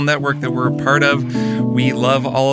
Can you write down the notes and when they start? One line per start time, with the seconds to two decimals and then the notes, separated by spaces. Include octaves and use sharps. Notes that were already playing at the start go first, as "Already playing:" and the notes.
0.19 D3
0.42 B3 E4
0.65 D3
0.88 B3 E4
1.12 B2
1.34 A3 D4
1.58 B2
1.81 A3 D4
2.03 B2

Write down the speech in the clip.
network that we're a part of. We love all